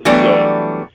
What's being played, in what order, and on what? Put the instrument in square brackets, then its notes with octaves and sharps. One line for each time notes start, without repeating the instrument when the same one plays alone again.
[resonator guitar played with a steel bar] E3 F#3 G3 A3 B3 D4